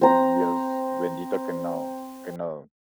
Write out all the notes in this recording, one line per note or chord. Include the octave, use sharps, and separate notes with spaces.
C4 A#5